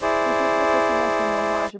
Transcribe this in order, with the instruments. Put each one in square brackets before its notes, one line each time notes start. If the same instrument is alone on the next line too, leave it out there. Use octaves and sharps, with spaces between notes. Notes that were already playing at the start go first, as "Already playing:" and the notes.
[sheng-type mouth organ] E4 G#4 C5 D5